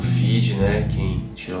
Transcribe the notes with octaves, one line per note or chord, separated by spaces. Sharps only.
B2 F3
B1 G#2 D#3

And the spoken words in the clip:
feed, né? Quem tirar